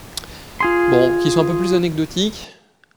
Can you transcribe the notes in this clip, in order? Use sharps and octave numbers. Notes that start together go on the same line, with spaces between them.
F4 G#4 C6